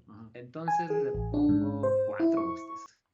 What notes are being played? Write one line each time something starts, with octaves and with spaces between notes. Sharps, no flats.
G#5
G#4
A1
D4
G#2
C5
E4
C#6